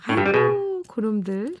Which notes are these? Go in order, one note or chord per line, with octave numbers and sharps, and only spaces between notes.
A2
G2
G3
B2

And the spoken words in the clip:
아이고, 그놈들.